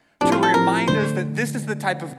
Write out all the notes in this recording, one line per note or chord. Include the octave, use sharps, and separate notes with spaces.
A2 F3 C4 D4 G4
F4
A4
A2 F3 C4 G4 A#4
D3 A3 C5